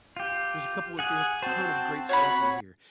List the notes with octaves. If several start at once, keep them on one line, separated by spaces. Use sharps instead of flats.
F4 G4
G#4 F#5
C4 F#4 C5 G5 A5
F#4 C#5 F#5 B5